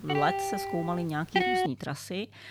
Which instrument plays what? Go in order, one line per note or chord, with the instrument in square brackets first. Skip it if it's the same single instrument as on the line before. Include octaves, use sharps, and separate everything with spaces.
[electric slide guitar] F#4
G4
G4
F#4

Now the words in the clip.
let se zkoumaly nějaký různé trasy